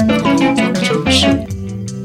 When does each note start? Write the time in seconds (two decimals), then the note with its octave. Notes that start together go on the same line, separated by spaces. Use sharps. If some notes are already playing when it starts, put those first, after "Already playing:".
Already playing: A3
0.09 E3 D4
0.25 C#4 E4
0.41 C4 C#4
0.58 A3 B3
0.74 F#3
0.82 B3
0.90 D3
1.06 F2 C4
1.23 A3 C#4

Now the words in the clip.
看看雨中的城市，